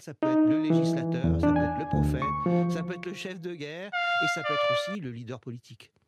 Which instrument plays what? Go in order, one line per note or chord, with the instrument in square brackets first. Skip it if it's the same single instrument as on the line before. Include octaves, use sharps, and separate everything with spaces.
[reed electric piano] D#4
E3
E2
D4
G#5
D2
C#6
F3
[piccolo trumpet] F5
D5